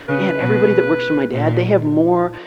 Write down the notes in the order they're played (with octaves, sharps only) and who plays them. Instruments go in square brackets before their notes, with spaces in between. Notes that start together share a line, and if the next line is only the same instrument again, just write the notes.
[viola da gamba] C#3 [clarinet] B4
[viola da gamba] B2
A#2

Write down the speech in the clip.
man, everybody that works for my dad, they have more